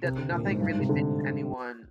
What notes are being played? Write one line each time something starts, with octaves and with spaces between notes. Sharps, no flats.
C3
D3
A#2
G#2
G2
G#2
C3
D3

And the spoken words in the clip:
does nothing really makes anyone